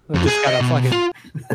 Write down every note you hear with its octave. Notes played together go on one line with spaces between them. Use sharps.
F2
G#4
D#5
B2
F4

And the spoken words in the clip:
that just got a fucking